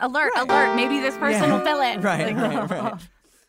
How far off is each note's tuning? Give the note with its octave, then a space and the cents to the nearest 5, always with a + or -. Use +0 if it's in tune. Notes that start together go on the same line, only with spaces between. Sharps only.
A3 +0 G4 +0 A#4 +10
F#4 -30 D#5 -45